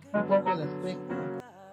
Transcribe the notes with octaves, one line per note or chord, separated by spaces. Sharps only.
D3 F#3 G#3 B3
G3
F#3
D3 F#3 B3
C#3 F#3 A#3 C#4 F#4